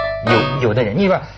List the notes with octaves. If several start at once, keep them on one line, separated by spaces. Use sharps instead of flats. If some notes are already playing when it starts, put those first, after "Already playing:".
Already playing: D5 E5
F#3 B3 D#4